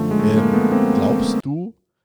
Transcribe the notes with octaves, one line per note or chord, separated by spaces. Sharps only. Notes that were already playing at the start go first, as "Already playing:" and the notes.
Already playing: F#2 D3 F3 A3
G#3
A3
G#3 A#3
A3 B3
A#3 C4